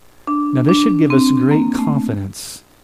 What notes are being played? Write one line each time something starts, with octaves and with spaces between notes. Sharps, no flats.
D4
D4
C4
A#3
A3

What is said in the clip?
Now, this should give us great confidence